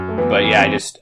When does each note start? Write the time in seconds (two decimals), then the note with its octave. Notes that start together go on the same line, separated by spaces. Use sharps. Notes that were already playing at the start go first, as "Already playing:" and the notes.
Already playing: F#2
0.08 A3
0.18 E3 B3
0.44 E3
0.58 C4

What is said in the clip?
but yeah, I just